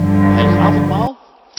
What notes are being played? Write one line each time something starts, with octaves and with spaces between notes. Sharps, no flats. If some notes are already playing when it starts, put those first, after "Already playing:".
Already playing: G2 D3 F3